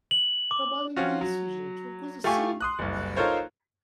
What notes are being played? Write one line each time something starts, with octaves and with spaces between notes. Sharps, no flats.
F#7
D6
F3 C4 C#4 F4 F#4
F#3
A3 F4 G4 F5 G#5 C#6
C6 D#6 F#6
F#1 C2
D#4 F4 A4 A#4 C5 C#5